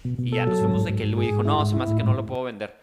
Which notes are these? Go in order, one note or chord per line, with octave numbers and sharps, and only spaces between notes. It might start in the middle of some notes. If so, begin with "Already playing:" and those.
B2
B2
A4
F#3
G#2
G#2
G#2
G#2
G#4
G#2
E4
G#2
E4
A2
G#2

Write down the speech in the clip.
Y ya nos fuimos de que güey dijo, no, se me hace que no lo puedo vender.